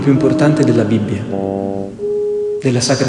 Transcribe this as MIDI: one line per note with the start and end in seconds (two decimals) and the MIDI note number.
0.15 0.94 63
1.30 1.89 43
1.99 2.58 68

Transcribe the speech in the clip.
più importante della Bibbia, della Sacra